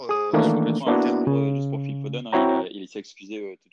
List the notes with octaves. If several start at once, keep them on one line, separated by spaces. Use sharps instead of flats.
G#4 D#6
D#3 E3 A3 A#3 D4
A#3 B3 D4 E4 F#4
C#3
C4 E4 F#4 C#5 G5 A#5